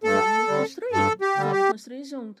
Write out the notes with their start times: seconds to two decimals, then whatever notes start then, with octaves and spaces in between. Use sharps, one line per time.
0.03 G2 A4
0.48 D3 G3
0.92 G2 A4
1.21 G4
1.37 D3 G3
1.51 G4